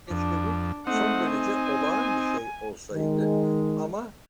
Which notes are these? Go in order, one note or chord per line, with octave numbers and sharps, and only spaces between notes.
F2 D4
A3 C4 D#4 F#5
G#5
D#3 G#3